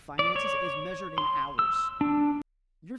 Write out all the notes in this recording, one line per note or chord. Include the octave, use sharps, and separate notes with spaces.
D5
C#5
C6
E6
D4